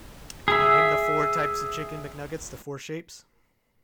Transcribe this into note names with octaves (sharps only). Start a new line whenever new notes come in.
G#4 E5